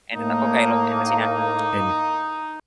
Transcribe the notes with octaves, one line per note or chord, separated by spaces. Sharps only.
A2 A#3 D#4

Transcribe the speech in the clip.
En tätä kokeillut, entä sinä? En.